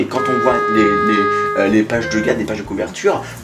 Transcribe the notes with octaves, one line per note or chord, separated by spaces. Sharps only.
G#4
C5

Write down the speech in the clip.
Et quand on voit les, les, euh, pages de garde, les pages de couverture,